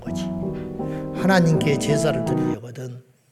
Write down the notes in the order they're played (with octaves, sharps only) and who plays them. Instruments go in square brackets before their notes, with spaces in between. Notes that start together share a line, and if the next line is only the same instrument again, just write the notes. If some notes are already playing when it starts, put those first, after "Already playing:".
[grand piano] F#2 E3 B3
D#3 G3 B3 F#4
D#3 G3 C4
B2 F#3 C4
A2 G3 B3 D#4
E3 A3 E4
D#3 F#3 B3 D#4